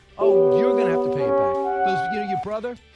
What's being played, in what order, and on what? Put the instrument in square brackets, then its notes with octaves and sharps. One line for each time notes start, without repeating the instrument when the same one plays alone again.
[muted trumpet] B3 [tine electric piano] G4 C#5
[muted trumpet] C#4
F#5